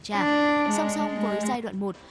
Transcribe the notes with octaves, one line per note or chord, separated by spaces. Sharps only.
D4
G#3
G#3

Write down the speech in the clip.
tra. Song song với giai đoạn 1,